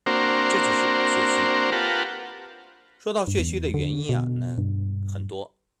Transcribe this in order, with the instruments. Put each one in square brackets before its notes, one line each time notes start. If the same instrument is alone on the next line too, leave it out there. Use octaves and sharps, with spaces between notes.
[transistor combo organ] A#3 C4 D4 F#4 A#4 C5
F4 G4 A#4 B4 F#5 A5
[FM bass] G2
E2
D3
B2
G2